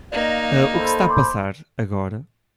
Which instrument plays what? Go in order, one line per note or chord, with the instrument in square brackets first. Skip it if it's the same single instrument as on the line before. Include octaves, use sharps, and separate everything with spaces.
[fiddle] A#3 D#4 [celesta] D5 [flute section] D#5 F5
[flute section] A4 C5 B5
[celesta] C6 D6 G6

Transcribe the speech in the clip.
Ah, o que se está a passar agora